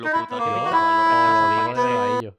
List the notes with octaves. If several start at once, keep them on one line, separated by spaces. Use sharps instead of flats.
D#4
E4
B3
A#3
F#4
E4
B3